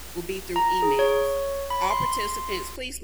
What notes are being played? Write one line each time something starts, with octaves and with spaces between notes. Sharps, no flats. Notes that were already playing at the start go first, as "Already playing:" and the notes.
A#5
G#4
C#5
B5
C6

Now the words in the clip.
will be through emails. All participants, please